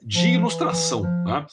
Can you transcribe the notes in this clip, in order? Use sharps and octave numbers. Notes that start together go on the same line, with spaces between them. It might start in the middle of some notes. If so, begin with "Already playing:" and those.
F3
E3
E3
F3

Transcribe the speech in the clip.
de ilustração. Né?